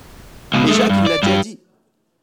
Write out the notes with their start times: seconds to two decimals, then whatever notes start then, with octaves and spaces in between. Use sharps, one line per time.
0.54 C#2 B2
0.68 G#3 A3
0.90 G2
1.06 D5
1.23 G2 G4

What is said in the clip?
Et Jacques, il l'a déjà dit.